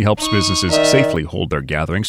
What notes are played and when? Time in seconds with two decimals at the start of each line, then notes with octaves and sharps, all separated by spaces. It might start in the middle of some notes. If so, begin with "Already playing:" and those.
0.18 D#4 C#6
0.70 D#3 D#4 D5 E5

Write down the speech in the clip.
helps businesses safely hold their gatherings.